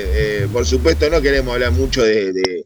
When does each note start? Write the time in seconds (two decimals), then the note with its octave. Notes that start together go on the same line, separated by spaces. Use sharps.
0.05 C2
0.20 C#3
0.38 G#2
0.59 D2
1.11 G#1
1.37 F1
1.65 E2
1.83 F1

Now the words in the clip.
eh, por supuesto no queremos hablar mucho de,